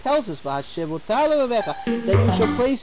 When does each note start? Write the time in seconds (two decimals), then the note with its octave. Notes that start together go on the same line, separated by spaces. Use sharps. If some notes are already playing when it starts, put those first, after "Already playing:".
1.61 G5
1.87 A#3
2.13 G2
2.28 F#3
2.42 D4